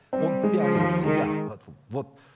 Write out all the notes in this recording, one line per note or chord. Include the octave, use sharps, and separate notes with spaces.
G3 C4
G#3
F3
D#2
D#3 G#3